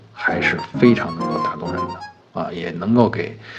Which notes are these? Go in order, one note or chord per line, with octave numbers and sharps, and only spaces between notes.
G#5
F#2 D#3 A#3 F4 C5 F#5
G#5
A#5
F2 C#3 G#3 D#4
C#6
D#5
C#6
D#3 A#3 F4 C5 C6
C#6
C6
F#2 F3 C4 A#5
C6
A#5
G#5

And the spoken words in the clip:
还是非常能够打动人的啊，也能够给